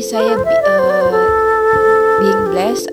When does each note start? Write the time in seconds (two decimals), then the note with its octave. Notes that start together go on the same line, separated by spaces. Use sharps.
0.13 A4
0.20 C5
0.28 A4
0.37 C5
0.45 E5
0.62 D5
0.79 C5
0.90 D5
1.01 C5
1.12 A4
2.46 G4